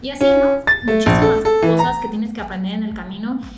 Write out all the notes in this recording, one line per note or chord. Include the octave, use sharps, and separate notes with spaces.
C#4
A6
A3
A#1
A4
A4
E3
A#5